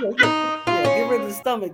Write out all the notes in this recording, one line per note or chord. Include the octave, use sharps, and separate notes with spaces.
D#4
F4
C#4